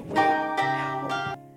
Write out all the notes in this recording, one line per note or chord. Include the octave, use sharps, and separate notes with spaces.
D#4 A#4 G5 D6
G4 D5 E5 A#5
G4 F5